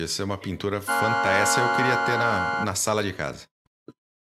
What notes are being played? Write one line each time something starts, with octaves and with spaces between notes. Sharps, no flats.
A#3 C#4 C6 F6 F#6